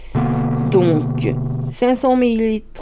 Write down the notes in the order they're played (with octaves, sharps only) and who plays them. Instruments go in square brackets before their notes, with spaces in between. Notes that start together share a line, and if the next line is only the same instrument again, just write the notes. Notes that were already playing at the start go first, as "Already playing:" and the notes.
[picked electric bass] B2 D3 A#3 B3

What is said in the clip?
Donc, 500 ml